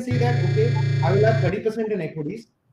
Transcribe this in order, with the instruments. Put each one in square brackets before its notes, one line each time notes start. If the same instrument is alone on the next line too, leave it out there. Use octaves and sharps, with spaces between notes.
[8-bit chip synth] A2 C#3